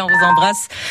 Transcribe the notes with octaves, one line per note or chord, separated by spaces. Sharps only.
A6
A#5
G6
C6
A#5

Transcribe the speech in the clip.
On vous embrasse.